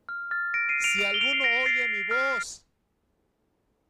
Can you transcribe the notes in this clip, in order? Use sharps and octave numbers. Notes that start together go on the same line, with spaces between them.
F6
F6 A6
A#6 D7
C7 D#7
D7 F7
D7 F7
G7
D7 F7
C7
A#6 D7
A6 C7
F6